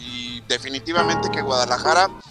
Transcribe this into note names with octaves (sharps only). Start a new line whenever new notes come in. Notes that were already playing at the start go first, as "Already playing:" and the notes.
D#1 D#3 G#3 C#5 F6
F#4 A#5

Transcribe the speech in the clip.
Y definitivamente que Guadalajara